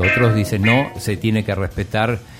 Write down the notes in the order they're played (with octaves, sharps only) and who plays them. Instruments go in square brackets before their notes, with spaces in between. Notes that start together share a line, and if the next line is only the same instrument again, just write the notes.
[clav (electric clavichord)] C4 D#4 F4 C5 D5 E5
F4 A#4 B4 F5 F#5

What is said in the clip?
Otros dicen, no, se tiene que respetar